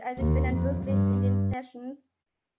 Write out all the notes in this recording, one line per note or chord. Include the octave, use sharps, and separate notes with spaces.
D#2
F2
G2